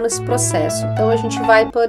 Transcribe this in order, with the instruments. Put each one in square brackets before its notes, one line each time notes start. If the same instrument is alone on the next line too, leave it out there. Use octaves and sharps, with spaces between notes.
[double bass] A2 [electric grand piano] F#4
[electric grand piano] E4
E4
[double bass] A2 [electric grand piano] E5
[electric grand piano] E5
[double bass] A3 [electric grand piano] F#5
[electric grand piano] A5
[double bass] C#4
[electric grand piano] F#5
A5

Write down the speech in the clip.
nesse processo. Então, a gente vai, por